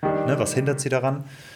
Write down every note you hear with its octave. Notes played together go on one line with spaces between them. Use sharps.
D#3 G3 D4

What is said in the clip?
ne, was hindert sie daran.